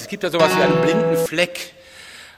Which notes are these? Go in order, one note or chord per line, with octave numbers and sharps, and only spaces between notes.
F#3
C#4
E3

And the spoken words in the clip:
Es gibt da sowas wie einen blinden Fleck,